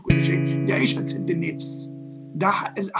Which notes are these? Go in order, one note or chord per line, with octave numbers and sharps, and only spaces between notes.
C#3 E3